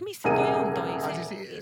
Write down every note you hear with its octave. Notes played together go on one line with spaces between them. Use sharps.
D#1 C3 G#4 A#4 F#5 D#7